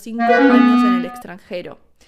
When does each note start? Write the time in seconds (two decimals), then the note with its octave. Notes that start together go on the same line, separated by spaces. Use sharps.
0.19 A#3
0.29 B4
0.38 C#4
0.48 B3